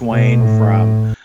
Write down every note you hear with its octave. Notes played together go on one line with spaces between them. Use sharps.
B2
A2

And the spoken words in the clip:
Wayne from.